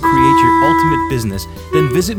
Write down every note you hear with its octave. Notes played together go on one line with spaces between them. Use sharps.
E4
F#4